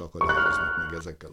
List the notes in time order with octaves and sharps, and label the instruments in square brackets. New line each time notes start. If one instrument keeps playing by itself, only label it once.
[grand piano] C#6
F#6
F6
F#6